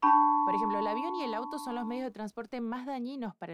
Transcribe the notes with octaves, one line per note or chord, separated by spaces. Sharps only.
D4 A5 B5 C#6